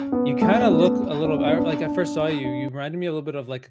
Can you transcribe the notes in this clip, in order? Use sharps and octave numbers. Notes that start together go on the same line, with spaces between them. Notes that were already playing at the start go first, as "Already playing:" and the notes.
Already playing: C#4
B3
A3
B3
C#4
B3
C#4
D4
C#4
B3
D4
D4
D4